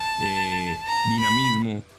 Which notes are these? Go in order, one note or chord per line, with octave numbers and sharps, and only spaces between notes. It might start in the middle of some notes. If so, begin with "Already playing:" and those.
Already playing: A5
A#5
B5